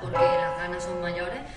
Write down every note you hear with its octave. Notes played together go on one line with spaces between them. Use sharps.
C5 C#5 G#5 B5 E6